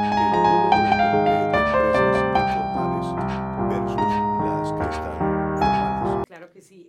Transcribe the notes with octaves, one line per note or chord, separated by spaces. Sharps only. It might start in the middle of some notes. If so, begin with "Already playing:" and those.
Already playing: G#2 G#5
G#5
A#5
F3 G#3 A#5
G#5
G#2 G5
G5
F5
D#3 G#3
F5
D2 D5
C5
C3 G3 D5
D5
C2 G5
C3 F3
C2
A#2 G3
G#2 A#5
D#3 G#3
D#2
D#3 G3
C2 G#5
A#2 G3